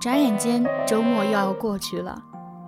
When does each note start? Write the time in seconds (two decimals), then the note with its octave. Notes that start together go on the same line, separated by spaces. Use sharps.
0.12 B3 D5 E5
0.65 C4 C#5 D#5
0.79 D5 E5
0.91 C5 D5
1.04 B4 C#5
1.17 B4 C#5
1.43 A#4 C5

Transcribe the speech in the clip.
眨眼间，周末又要过去了。